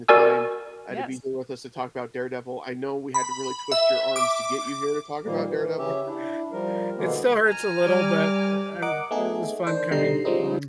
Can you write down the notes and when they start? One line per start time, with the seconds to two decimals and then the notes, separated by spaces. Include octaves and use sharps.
0.08 F#4 A#4 D5 G#5 E6
3.14 B5
3.72 E5
4.16 D6
5.25 A#2 D#3 F3 G3 A#3
5.48 E3
5.78 C#3 C#4 G4 E5
6.07 D4 E4
6.52 F3 G3 A#4
6.98 B2 D3 E3 G#3 A#3 B3
7.47 G#5 A#5 F6
7.83 G3 D5
8.82 A#4 D#5 F#5 D6
9.11 A3 B3 D#4 G#4
9.67 D#3 D4 C5
9.91 B2 D3 G3 D#4 A#5 C7
10.25 F3 G3 G#3 C4 C#4 D#4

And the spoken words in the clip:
the time uh, to be here with us to talk about Daredevil. I know we had to really twist your arms to get you here to talk about Daredevil. it still hurts a little, but uh, I'm. It was fun coming on.